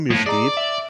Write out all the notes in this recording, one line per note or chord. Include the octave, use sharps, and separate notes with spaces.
A2 F3 A#3
G#4 D5 D#5 A#5
E5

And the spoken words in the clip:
mir steht.